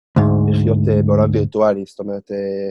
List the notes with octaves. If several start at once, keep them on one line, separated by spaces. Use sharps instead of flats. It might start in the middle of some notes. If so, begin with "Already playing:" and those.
D2 G#2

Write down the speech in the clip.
לחיות בעולם וירטואלי. זאת אומרת,